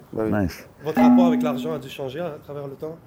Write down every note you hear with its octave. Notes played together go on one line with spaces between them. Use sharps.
B3 D#5 G#5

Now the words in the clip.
ben oui. Nice. Votre rapport avec l'argent a dû changer à travers le temps?